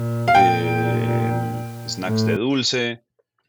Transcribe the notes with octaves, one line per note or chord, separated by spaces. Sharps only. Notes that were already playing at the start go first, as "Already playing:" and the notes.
Already playing: A#2
F5
A#2 G5
A2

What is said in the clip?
eh, snacks de dulce.